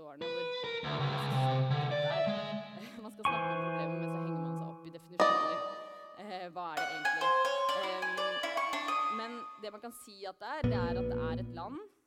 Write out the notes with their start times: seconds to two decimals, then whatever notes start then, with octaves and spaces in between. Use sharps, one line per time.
0.22 B4
0.64 A#4
0.84 D2
0.99 C#2
1.33 C3
1.70 D3
1.91 D5
2.12 E5
2.27 G#3
3.25 E3 C5 G#5 C#6
5.20 D5 D#5
6.77 F#5
7.05 G#5
7.21 C5
7.45 C#5
7.69 D5
7.83 E4
8.02 G#5
8.17 D5
8.43 E4
8.57 C#6
8.73 D4
8.88 D#6
10.64 A#1 A#2 B3